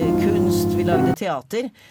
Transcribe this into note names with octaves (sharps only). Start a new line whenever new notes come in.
G#1 F#2 F3 F4
C3 F#4